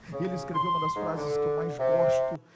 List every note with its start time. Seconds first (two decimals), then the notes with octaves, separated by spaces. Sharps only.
0.13 C#3
0.55 C6
0.96 G#2
1.17 D3
1.79 C3